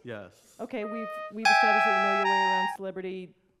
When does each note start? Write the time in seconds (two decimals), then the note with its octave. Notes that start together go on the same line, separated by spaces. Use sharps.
0.83 D#5
1.45 E5 G5 G#5 G#6
2.25 A#5